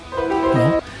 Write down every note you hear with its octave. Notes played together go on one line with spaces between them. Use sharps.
C5
E4 B4
G4
C5
D#5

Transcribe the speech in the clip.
¿no?